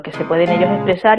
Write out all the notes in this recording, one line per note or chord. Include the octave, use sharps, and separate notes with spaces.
C3 E3 G#3
A#2 C#3 G#3 F4 F5 A5